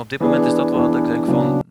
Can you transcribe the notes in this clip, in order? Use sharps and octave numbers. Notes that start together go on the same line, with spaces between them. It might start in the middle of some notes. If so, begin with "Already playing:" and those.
E3 B3 D4 G#4
E3 B3 D4 G#4
C#3 F#3 B3 D4 F#4